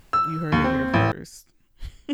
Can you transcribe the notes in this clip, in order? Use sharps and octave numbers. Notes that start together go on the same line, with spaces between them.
E6
D#2
C4
A1